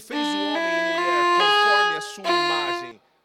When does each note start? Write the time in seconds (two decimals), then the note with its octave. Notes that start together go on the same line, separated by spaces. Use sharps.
0.13 D4
0.55 E4
0.98 F4
1.40 G#4
2.25 F4